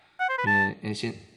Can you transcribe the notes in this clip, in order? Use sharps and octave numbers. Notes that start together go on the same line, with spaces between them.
F#5
C5
B4
A5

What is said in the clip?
因为因为现